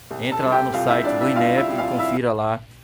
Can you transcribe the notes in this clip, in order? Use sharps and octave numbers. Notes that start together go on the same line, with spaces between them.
C2
A4 A5
C3 G3
G4 G5
C2 F4 F5
E4 E5
C3 G3 D4 D5
E4 E5
C2 F4 F5
E4 E5
C3 G3
F4 F5
E4 E5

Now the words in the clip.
entra lá no site do INEP e confira lá,